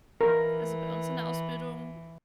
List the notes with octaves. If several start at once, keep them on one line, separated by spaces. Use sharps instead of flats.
E3 A#4